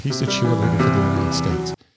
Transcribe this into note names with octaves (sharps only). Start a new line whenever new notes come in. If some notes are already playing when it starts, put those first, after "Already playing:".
C3
G3
E3
E2
C3
G3
E3
E2
F#3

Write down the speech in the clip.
He's the cheerleader for the United States.